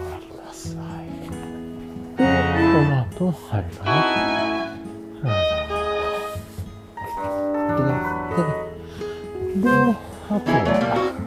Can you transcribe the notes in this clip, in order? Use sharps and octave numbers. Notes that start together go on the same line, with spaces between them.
F2 C#3 F#5 A#5
E4 A5
D#4 E4 F#4 A4 G#5
D#5
G#4 D#5
A#5
G2
A4
D4
F#3
B4
D#5
F#4
C#3 G#3 C5
E3 B3 D#4 E4 G#4 A#4
F#3 A3 D5
A#2 G3 A#3
F#4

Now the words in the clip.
は。この後、あれかな。あの、でやって、で、あとは、あ